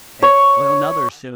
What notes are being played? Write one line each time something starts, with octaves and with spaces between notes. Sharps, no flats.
C#5